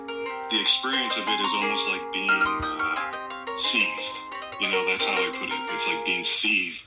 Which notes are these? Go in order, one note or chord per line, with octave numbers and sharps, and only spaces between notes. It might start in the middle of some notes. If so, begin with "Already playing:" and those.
Already playing: A#3 C#4 G#4
A#4
C4 G4
C4 G4 C5
C5 D#5
G#5 C6
A#5 C#6
A#3 C#4 G#4
A#3 D#4 G4 F6
F6
C6 D#6
D#6 G6
C#6 F6
C4 D#4 G4 F5 G#5
D#5 G5
C#5 F5
A#4 C#5
C4 D#4 G#4 C5
C5
C5
C5
C4 G4 C#5
D#5
C#5
D#5
A#4 C#5
C4 D#4 G4 A#4 C#5
A#4 C#5
C5
A#4
A#3 F4 G#4